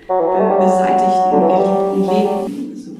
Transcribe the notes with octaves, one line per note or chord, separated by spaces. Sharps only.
F#3
E3
F#3
A3
G3
F#3
D3
E3
F#3
G3
F#3
G3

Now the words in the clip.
äh, beseitigten geliebten Leben.